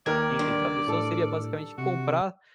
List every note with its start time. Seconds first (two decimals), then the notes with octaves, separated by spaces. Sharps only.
0.06 D#2 D#3 A#4 D5 F6 G#6
0.39 G2 D3 D#3
0.88 A2 D4 A4
1.78 C3 F#4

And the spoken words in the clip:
em, em tradução seria basicamente comprar